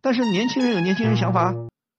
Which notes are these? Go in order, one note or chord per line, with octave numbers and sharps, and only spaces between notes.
A#5
G#5
A#2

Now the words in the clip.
但是年轻人有年轻人想法，